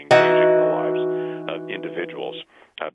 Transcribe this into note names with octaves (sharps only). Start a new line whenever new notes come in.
E3 D#4 F#4 F#5